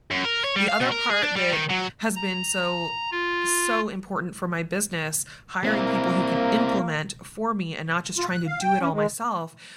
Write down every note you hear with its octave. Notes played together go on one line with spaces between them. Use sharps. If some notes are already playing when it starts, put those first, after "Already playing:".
F#2
A#4
C#5
G3
F5
B2
A#4
G#4
D4
G3
D#3
F#3
A#5
F4
A#3 C4 E4
F4
F#6
F5
G5
C#4
G#3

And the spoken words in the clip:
The other part that has been so so important for my business, hiring people who can implement for me and not just trying to do it all myself,